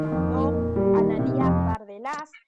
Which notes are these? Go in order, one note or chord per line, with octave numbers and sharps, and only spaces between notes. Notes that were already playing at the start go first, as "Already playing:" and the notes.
Already playing: D#3
F2
A#3
A#2
G3
D#3
C3
F2